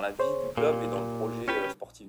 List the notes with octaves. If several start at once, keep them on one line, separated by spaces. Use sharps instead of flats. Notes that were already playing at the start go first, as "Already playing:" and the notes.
G#4 C5 C#5
A#2 G4 A#4
C#4 G4 B4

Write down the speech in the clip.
la vie du club et dans le projet sportif